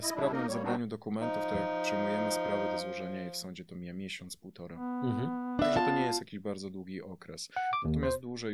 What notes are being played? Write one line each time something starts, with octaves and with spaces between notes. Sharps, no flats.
E4 D#5
G3 D4 E4
A#3 D#4 A#4 D#5
G3 A#3 C#5
G3 B3 C4 D4 D#4 F#4
F3 D#4
B3
D4 E5
F4 A5
F#5
D6
D#2
C5